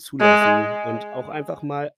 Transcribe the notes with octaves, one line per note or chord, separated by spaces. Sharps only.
G#3